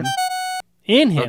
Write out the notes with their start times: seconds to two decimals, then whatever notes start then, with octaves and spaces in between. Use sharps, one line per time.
0.05 G5
0.17 F#5
0.29 F#5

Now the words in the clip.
him, in him.